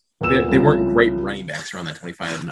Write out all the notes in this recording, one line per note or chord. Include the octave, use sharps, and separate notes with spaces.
D2 A#2 B3 E6 E7
C2 C#3 F3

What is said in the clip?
they, they weren't great running backs around that 25.